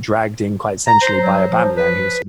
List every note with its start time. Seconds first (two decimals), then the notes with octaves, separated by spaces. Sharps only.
0.87 A#5
1.02 C5
1.21 F#3
1.50 F3
1.77 B4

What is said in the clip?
dragged in quite essentially by Aubameyang, who was sort